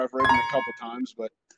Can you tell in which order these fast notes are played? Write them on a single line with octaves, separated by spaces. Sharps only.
C6 G#6 A#5 C#7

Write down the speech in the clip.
I've ridden a couple times, but